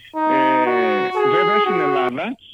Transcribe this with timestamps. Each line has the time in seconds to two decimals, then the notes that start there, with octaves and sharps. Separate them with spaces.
0.16 D#4
0.66 F#4
1.16 G#4
1.66 F#4